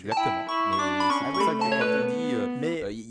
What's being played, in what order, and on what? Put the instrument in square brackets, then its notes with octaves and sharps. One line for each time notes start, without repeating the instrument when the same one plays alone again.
[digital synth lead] A5
[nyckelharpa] E4 [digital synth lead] G5
[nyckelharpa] E4 [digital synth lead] C#6
[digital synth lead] C#6
[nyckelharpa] D4 [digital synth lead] D6
[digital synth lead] B5
[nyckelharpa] C#4 [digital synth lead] C#6
[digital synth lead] C#6
[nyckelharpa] A3 [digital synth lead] B5
[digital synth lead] A5
C#5
B4
[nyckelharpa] B3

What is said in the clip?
Exactement. Mais c'est Ah pour oui, ça mais- que quand on dit euh, Mais euh, il